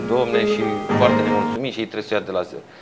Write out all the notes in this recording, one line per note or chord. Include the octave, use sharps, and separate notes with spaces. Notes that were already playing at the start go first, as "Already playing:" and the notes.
Already playing: A#2 G#3
G#3 G#4
G#4
G4
G#2 D#3 G3 G#3 A#3 G#4
C5
A#3 A#4
A#3 A#4